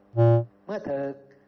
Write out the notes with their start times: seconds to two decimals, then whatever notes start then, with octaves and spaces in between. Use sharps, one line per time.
0.16 A#2